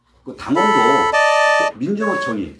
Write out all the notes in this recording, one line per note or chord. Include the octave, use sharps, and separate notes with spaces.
A4 B5
D5 D#5 A5
C#5